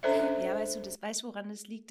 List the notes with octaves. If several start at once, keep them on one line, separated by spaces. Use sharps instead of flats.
C#4 D4 A4 C5 D5 E5